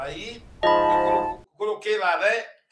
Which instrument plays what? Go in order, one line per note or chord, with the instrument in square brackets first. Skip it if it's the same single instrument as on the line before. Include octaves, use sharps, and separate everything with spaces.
[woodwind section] G#2 F3 A5 [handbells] D#5 B5